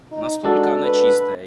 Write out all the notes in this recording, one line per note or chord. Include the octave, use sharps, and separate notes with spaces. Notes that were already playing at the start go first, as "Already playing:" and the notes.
D#4
G#3 D4 F#4 A4
B4